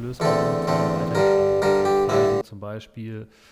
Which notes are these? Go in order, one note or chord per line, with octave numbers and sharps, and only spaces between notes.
E2 D3 A3 C4 A4
E2 D3 A3 C4
G2 D3 G3 A#4
G2 D3 G3 A#4
G4
G2 D3 G3 E4